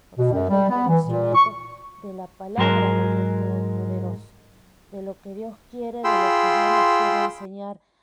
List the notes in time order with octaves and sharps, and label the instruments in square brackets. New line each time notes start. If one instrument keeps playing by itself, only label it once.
[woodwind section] B2
F#2
G3
B3
E3
A#2
C#6
[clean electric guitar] G#2 F#3 G#3 A#4 A5
[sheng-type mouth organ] F4 G#4 G5 B5 C6 E6